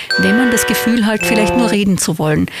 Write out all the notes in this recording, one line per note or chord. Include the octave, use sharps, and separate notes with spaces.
D3 F#4 B4 G6
F2 F3 F#3 E7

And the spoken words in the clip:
wenn man das Gefühl hat, vielleicht nur reden zu wollen.